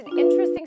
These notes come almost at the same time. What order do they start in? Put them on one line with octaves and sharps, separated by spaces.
D4 F4 B4 E5